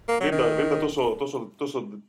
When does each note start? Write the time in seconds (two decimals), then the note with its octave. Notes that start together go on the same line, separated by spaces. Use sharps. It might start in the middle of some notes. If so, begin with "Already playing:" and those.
0.09 A#3
0.20 F#3
0.32 D#3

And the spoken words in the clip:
vem, da, vem, da to, so, to, so, to so